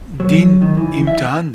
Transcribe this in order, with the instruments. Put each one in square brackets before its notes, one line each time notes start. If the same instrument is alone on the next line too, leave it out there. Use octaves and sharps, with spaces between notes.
[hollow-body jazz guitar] F#3
D#3
E3
E5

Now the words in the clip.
din imtihan